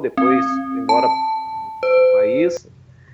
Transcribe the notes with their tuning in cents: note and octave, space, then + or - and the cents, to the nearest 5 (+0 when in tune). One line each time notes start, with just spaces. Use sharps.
C4 +35
A5 +5
C5 -35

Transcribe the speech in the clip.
Depois fui embora do país,